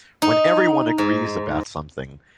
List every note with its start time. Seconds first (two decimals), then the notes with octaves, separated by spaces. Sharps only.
0.22 D#4
0.98 G#2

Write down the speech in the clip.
when everyone agrees about something,